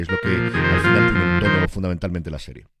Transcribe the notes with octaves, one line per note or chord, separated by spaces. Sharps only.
A#4
A#2 F3
F2 C3 D#3 G#4
C5
G#4
A#2 F3 F4
F4
F2 F3
D#3 C5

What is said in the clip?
es lo que al final tiene el tono fundamentalmente la serie.